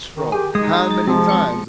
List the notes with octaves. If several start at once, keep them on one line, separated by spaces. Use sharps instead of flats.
D#3
G4 G#4
G#3 D#4 D#5
A6
C3 F3
C#7